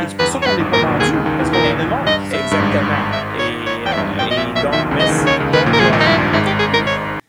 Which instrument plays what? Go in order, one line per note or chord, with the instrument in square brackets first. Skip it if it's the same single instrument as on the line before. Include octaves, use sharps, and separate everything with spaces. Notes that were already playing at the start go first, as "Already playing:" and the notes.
Already playing: [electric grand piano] G2
[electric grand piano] E2 [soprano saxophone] B4
[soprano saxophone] C#5
[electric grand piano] G2 [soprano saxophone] B4
[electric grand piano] G#1 G#2
[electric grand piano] A#1 A#2 [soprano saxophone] A#4
[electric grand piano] B1 B2
[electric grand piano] D#2 D#3 [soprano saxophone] G#4
[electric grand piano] C#2 C#3
D#2 D#3
E2 E3
[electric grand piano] A#1 A#2 [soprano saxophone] A#4
[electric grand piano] G2 [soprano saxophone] D#5
[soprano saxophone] E5
[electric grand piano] G2
G#1 G#2
[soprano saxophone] E5
C#5
C#5
[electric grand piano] E2 [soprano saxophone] G5
[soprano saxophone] E5
[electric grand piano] G2
G#2
[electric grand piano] A#1 A#2 [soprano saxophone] G5
[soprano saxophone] D#5
[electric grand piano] A#1 A#2 [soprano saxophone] E5
[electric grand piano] B1 B2 [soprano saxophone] E5
[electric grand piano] D#2 D#3 [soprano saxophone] E5
[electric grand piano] C#2 C#3
[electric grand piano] E3 [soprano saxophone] D#5
[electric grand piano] D#2 D#3
C#3
[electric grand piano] D#2 D#3 [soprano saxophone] C#5
[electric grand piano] C#2 C#3
[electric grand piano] D#2 D#3 [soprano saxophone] B4
[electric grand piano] A#1 A#2
[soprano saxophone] A#4
[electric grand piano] G#1 G#2 [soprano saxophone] G#4
[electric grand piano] A#1 A#2
[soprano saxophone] D#4
[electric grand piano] G2 [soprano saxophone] E4
[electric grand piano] G2
[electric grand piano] G#1 G#2 [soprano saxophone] E4
[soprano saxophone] G4
G#4
A#4
C#5